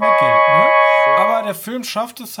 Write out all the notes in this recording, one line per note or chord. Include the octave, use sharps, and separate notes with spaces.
C#5 D#5 G#5 B5 C#6